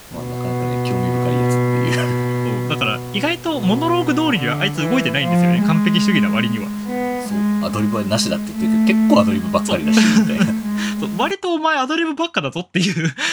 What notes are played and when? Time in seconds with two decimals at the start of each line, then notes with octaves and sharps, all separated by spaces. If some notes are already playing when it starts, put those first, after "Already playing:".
0.16 B2
3.51 B2
4.36 D3
4.78 E3
5.20 F3
5.61 G#3
6.87 B3
7.29 G#3
7.72 G#3
8.13 G#3
8.55 A3
9.39 G#3
9.81 A3
10.23 A3
10.65 G#3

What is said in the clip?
まあなかなかね、興味深いやつっていう。そう。だから、意外とモノローグ通りにはあいつ動いてないんですよね。完璧主義な割には。そう。アドリブはなしだって言ってるけど、結構アドリブばっかりだし、みたいな。そう。割とお前アドリブばっかだぞっていう